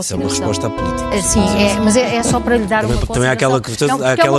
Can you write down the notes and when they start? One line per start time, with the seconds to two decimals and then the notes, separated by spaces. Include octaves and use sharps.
0.17 F#2 C4 C#4 E4 G#4
0.77 G#1 C#2 B3 C5
1.38 B1 G#2 G#3 C4 A#4 G#5
2.20 C#2 A3 C4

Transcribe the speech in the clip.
Isso é uma resposta à política. Uh, sim, é, assim. mas é, é, só para lhe dar também, uma Também há aquela, não, há aquela